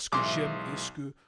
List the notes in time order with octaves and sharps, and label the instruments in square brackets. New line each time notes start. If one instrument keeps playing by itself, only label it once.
[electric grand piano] B1 C6 [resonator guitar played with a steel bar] E3 G#3 [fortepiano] D6